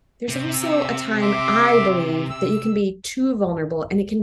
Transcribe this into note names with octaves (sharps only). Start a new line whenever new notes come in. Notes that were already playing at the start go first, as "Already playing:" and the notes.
C3
E6
E5 C6 D6
E6